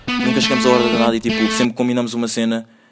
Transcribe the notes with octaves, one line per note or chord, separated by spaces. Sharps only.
B3
B3
A3
A3
A3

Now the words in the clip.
nunca chegamos a hora de nada e tipo, sempre combinamos uma cena.